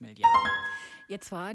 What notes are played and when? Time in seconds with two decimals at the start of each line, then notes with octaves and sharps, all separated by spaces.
0.24 A#5
0.34 C6
0.45 G#6